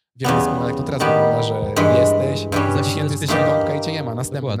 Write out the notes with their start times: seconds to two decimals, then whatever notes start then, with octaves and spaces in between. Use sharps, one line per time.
0.24 E2 C#3 G3 B3
1.00 D#3 G3 B3 G4
1.76 G2 E3 G#3
2.52 G2 E3 G3 C#4
3.28 G2 E3 A#3 D#4 G4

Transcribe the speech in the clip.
wiemy doskonale, jak to teraz wygląda, że jesteś, zaciśnięty jesteś jak gąbka i cię nie ma. Następny, Dokładnie.